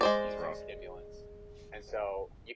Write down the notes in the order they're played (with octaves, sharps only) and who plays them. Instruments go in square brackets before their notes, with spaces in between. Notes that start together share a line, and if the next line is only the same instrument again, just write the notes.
[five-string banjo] G#3 C5 D5